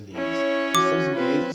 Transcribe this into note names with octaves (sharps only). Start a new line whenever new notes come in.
C#4 E4 C#5
F#4 D6
C4 F4 B4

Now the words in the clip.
livres, que são os mesmos